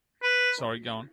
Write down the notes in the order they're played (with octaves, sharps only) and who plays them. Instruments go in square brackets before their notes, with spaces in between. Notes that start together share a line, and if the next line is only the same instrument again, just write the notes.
[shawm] B4